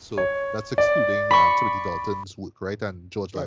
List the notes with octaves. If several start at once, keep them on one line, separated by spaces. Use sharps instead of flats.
C#5
D5
B5 C#6